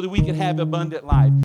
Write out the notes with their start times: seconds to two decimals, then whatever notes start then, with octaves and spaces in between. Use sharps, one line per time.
0.18 D#3
1.12 C#3